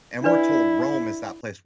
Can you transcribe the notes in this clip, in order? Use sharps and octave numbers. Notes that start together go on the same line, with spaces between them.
D4 E4 B4 D5